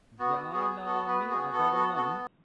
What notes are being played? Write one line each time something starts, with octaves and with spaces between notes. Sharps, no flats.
B3 F#4
F#4
B3 G#4
B3
F#4 A4
B3
B4
F#4
G#4
B3
B3 A4
F#4
A4
B3
A4
B3